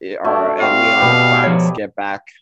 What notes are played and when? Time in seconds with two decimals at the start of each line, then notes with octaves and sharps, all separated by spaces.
0.25 A3 D4 F#4
0.60 G3 C4 F#4 F5
1.00 B2 G4 B4 D#5
1.44 F3 C#5